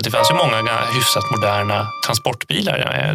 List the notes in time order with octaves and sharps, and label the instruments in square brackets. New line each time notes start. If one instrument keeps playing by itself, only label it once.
[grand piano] C#5 D#5 A#5 [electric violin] D6